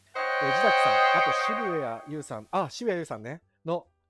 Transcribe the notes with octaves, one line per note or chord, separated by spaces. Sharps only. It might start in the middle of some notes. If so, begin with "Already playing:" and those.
C5 C#5 D#5 F#5 G5